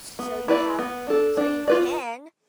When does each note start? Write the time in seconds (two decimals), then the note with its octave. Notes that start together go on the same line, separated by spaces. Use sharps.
0.19 B3
0.48 E4 B4 D5
0.79 B3
1.07 D4 A4
1.37 D4
1.68 F4 B4 D5